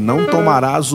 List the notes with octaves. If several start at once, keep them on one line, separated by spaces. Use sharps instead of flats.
A#3
G#4
D4
G#3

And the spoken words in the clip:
não tomarás